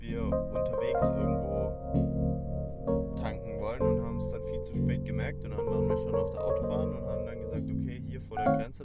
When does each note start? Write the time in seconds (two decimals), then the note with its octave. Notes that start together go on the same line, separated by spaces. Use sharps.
0.08 C#2 C#3 F3 A3 C4
0.32 C5 D#5
0.55 C5 D#5
0.73 C5
0.78 A#4 C#5
0.95 F5
1.02 C#2 C#3 F3 A3 C4 C5 D#5
1.94 C#2 C#3 F3 A3 C4
2.87 C#2 C#3 F3 A3 C4 A#4 C#5
3.80 D#2 C#3 F#3 A#3 A4 C5
4.73 D#2 C#3 F#3 A#3
5.58 A#4
5.67 D#2 C#3 F#3 A#3 A4 C5
5.90 A4 C5
6.13 A#4 C#5
6.37 D#5
6.50 C#5
6.60 D#2 C#3 F#3 A#3 C5 D#5
7.53 F#2 D#3 A3 C4
8.37 F#5
8.46 D#3 A3 C4 C#5 F5